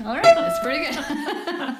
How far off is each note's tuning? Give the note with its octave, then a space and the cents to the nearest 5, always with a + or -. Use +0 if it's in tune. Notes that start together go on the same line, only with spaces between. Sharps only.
E5 +15